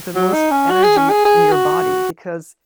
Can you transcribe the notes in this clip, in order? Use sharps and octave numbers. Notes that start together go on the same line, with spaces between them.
F#3
D#4
C#4
F#4
G#4
C#4
G#4
G#4
F#4